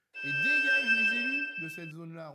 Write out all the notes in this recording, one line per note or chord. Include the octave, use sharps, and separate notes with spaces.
G6 E7